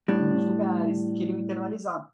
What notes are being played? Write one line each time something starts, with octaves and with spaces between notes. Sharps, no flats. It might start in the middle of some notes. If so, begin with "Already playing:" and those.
A2 G3 D4